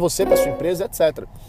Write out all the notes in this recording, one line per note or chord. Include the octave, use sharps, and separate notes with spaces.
C4
F#4
C#5